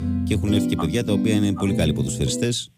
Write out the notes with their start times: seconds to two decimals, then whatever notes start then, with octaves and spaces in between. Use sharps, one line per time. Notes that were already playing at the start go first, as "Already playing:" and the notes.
Already playing: F2 C3 E3 G3 B3
0.48 C3 F3 B3 D4 G4
1.08 C3 G3 B3 D4
1.67 B2 A3 E4 G4 B4
2.27 B3 E4 B4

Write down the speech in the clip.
και έχουν έρθει και παιδιά τα οποία είναι πολύ καλοί ποδοσφαιριστές.